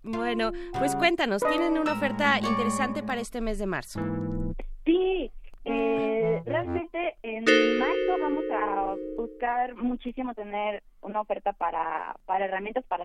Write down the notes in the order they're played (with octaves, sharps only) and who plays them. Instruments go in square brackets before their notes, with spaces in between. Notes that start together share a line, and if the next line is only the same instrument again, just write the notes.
[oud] F4
[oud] C#3 G3 [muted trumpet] F#5
[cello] D4 [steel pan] B4 D#5
[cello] A2 G#3 [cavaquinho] A#4 [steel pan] E6
[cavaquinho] C#5 D5 C#6
[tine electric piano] G#2 E3 A#3
[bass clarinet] C#4
E3
A#2
F2
[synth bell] D#4 F#4 A4 A#4 C5